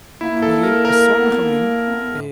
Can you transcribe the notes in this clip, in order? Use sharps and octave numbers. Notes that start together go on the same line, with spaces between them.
A#3 E4
A4
A#4
A#4
A#3
B3
A#3
C4
B3